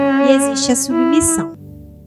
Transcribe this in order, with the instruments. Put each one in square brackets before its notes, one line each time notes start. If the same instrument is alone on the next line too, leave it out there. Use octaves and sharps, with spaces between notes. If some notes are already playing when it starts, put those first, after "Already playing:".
Already playing: [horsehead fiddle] C#4
E4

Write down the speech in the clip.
e existe a submissão.